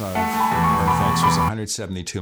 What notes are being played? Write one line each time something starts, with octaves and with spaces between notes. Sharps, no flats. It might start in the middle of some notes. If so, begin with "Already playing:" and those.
A3 F#5 A5
A3
G#5 B5
E2
A5 C#6
E2
B2 B5 D6
E2
E2 B5 D6